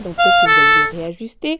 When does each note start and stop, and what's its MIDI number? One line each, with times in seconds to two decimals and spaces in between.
0.19 0.44 77
0.47 0.85 69